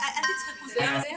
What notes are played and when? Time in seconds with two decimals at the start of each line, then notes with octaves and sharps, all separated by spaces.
0.23 C6 G6 A#6
0.80 C#3